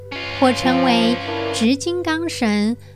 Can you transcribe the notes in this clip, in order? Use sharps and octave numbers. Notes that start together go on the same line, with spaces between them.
C#4 F4
F3
D4 E4 A#4